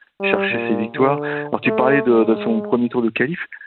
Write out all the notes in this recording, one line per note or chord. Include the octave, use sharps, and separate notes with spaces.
G3
A#2
D3
A3
G#3